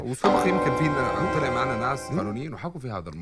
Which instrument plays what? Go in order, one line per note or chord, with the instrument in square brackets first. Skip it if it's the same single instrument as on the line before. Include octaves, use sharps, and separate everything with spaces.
[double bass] B1 E2 [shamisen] D3 B3 [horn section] C#4 D#4 C5 [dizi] G5